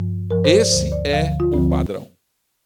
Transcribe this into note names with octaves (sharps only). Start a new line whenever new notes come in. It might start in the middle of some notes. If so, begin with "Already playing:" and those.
Already playing: G2 F3
G2 F3 A#4
C5
D5
D2 D3 F3 C5
D5
D2 D3 F3 F5
F4
D2 D3 F3 C4